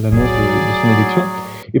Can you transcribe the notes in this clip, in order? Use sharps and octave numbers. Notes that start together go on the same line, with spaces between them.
A2 F#3 G#4 D5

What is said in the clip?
l'annonce de, de, son élection. Et